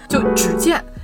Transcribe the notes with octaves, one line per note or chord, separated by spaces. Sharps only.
G3 A3 F#4 G#4 B4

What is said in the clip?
就只见